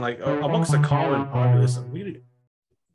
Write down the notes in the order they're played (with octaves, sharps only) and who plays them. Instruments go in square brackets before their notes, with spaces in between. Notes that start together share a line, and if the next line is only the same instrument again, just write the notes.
[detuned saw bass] D3
E3
D3
C#3
B2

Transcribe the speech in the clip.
like amongst the common populace, we,